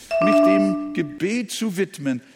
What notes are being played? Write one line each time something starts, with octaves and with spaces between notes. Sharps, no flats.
E5
D4
E5
D4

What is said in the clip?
mich dem Gebet zu widmen.